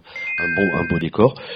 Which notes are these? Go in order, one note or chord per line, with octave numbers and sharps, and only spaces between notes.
C7
D#7
G6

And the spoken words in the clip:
un, bon un beau décor.